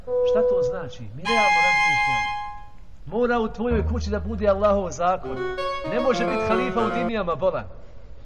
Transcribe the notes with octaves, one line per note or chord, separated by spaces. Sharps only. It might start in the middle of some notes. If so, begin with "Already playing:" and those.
B3
G#5 C6
D#2
C3
F#4
C#5
D#4
C#5
F3
A3
F#3
A#2
F3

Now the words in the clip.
šta to znači? Mi realno razmišljamo. Mora u tvojoj kući da bude Allahov zakon. Ne može biti halifa u dimijama, bolan.